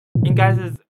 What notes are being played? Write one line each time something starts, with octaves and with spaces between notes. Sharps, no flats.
A2
C#3
A#2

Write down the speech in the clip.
应该是